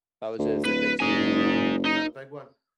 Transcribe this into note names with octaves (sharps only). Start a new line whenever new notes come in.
D2
D1 B4
F#1 D#4 G#5
D#4